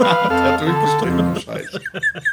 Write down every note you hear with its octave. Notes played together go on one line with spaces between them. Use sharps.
B4 F5
F2 A4 F5
D3 A4
F2 F3